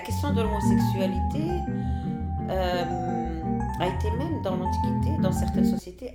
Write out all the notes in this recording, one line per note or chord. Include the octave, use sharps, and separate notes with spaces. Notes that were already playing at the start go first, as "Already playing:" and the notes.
Already playing: A5
F#2
D#3 G3
C2 A#5
A5
A#2 G3 A#3 A#5
A5
A#2 G#5
G3 B3
D#2
C#3 E3 G#3
C#2 G5
B2 G3 B3
D#2
D3 F#3 A#3
E2
C#3 F3 A3
C#2
C#3 F#3 B3
G5
B2 F#5
F#3 A#3 G5
C2
B2 G3 A#3
C2 G#5
A5
C3 E3
A#5
E2
A#5
C#3 F3
G2
E3 G#3 B3
E2 A5
B2 G#3 B3
F2
C3 D#3 F#3 A3
D2 G5
D3 G3 A#3